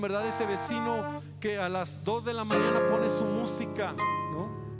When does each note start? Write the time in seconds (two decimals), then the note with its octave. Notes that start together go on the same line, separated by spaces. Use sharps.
0.19 A#3 E4 G5
0.68 D4
2.50 F3 G#3 D4 G#4 C#5
3.98 D#5 C6